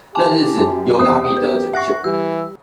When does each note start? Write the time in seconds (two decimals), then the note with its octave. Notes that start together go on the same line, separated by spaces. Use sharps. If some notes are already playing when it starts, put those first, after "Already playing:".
0.15 G4 G#5 A5 D6
0.57 F#2
0.99 E2 C4 E5 D#6
1.37 B4
1.73 E5 F#5 C#6 F#6 A#6
2.04 E3 G3 E6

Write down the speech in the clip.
那日子犹大必得拯救。